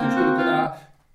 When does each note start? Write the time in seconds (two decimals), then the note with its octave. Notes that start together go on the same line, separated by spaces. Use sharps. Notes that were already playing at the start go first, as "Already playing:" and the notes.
Already playing: A#3 C4
0.16 F#4
0.37 F4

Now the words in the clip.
du skulle kunna